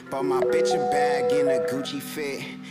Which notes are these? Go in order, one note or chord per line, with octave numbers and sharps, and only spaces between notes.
F#4
B4
F#5
B4
B4
E5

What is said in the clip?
Bought my bitch a bag in a Gucci fit.